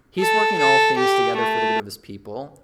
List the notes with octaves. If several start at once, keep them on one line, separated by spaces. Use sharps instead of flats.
A4
A4
G4
A3